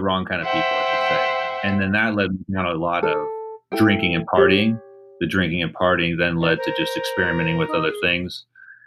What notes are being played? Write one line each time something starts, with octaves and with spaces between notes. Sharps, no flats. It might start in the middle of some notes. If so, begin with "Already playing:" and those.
C5 E5 F#5 G5
A4
E4 A4 G5
G4 C#5
D#3 D5
A#4 C5
D#4
G#4